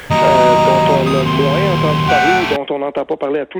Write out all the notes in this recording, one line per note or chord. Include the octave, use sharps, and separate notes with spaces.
D#2 F#3 D#5 A#5
D#6
C6
A3 G4 F#5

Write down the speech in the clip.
euh, dont on a moins entendu parler ou dont on n'entend pas parler à tous